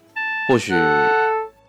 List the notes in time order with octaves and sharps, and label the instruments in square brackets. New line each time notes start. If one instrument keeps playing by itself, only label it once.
[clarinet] A5
[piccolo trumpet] A4 [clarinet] F#5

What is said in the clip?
或许